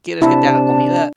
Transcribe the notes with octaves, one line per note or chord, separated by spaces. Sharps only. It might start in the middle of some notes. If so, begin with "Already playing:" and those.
C3 D4 E4 A5